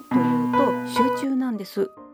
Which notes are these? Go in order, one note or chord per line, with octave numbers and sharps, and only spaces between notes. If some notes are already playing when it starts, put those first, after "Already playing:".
B2
B4
B4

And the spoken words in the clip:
というと集中なんです